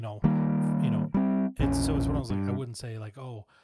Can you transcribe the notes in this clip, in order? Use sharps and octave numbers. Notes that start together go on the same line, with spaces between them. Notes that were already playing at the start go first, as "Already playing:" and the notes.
D#3 G3 A#3
G3 C4
A#1 E2 C#4
G2